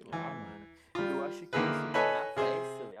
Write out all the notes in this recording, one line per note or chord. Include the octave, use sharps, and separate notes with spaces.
E3
G3 F4
D3 D#3 A#3 E4 G#4 B4
A4 B4 C#5 D#5 G#5 B5
C3 G#4 C5